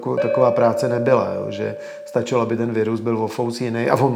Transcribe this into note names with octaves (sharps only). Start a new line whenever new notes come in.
C#5 D5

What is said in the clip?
taková práce nebyla, jo, že stačilo, aby ten virus byl o fous jiný a on